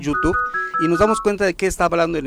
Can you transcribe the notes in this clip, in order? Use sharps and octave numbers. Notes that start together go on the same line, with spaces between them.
F#4 D#6 F#6
B4 D#6 F#6
F#4 E6 G#6
B4 E6 G#6
D#4 D#6 F#6
C#6 E6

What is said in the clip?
YouTube y nos damos cuenta de qué está hablando el,